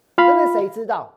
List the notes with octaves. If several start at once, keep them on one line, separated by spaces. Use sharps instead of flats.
F4 F5 B5